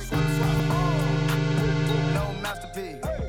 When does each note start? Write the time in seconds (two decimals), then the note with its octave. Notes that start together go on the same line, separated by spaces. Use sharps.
0.12 C3 D#3 D4